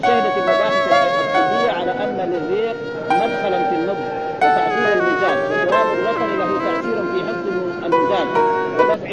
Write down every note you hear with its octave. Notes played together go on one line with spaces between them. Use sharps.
C#5 F#5
E5
F5
F#5
C5
B4
B4
A#4
G5
A4 F#5
G#4
D#5
F#4
G4 C#5
G#4
G#4
A4 C5
A#4
E4
D#4
E4
F4
F#4 B4
A#4
B4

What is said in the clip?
شهدت المباحث الطبية على أن للريق مدخلا في النضج وتعديل المزاج وتراب الوطن له تأثير في حفظ المزاج ودفع